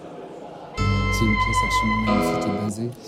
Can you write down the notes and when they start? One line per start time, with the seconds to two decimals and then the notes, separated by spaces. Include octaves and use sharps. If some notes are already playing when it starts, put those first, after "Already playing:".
0.78 G#1 G2 C#3 A4 C6
2.07 E2 G#2 B2